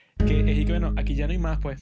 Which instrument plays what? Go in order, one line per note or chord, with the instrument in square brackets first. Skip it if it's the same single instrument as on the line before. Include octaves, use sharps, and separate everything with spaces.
[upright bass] G#1 G#3